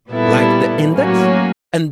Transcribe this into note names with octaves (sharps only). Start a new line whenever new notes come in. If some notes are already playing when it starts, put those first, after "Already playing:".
A#2 G3 B3 E4 A4
A2 F#3 A#3 C#4 F#4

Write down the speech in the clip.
like the index, and